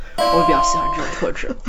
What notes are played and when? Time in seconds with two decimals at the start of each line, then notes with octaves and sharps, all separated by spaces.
0.18 E4 D5 F5 C6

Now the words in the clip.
我比较喜欢这种特质。